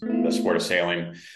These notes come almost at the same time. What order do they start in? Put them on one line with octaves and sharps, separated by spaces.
A3 B3 E4 F4